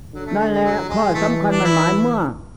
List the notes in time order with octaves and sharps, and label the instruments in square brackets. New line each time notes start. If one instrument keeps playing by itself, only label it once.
[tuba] D3 [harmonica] F#3
[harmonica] A3
G#3
G#3
F#3
G#3
[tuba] E3 [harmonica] A3
[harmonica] D4
E4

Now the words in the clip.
นั่นแหละข้อสำคัญมันหมายเมื่อ